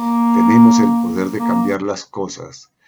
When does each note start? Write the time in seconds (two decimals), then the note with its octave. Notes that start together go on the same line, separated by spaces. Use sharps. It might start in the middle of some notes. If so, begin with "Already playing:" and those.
Already playing: A#3
1.39 A#3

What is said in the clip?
Tenemos el poder de cambiar las cosas